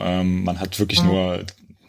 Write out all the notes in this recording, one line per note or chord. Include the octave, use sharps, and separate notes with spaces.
F3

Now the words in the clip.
Ähm, man hat wirklich nur